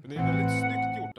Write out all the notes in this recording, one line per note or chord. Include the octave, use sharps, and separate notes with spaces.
A1 E3 C4 F#5